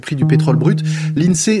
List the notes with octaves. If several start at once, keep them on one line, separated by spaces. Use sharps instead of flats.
D#3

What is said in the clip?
prix du pétrole brut. L'INSEE